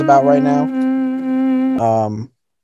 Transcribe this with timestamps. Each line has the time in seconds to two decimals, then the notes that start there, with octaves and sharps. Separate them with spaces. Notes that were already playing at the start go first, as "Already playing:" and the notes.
Already playing: D#4
0.22 C4
0.73 C4
1.23 C4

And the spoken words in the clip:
about right now. Um,